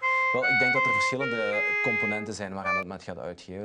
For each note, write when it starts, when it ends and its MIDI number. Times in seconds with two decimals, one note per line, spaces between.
0.03 0.35 72
0.42 0.73 78
0.75 1.09 72
1.20 1.51 70
1.52 2.29 68
2.65 2.79 74